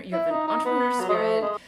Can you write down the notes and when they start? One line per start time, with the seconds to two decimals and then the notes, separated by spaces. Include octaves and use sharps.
0.13 E4
0.30 D#4
0.48 D#4
0.65 B3
1.00 F#3
1.09 G#3
1.16 A3
1.42 G#3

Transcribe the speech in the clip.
You have an entrepreneur spirit.